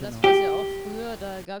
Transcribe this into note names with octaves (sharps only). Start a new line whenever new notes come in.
G4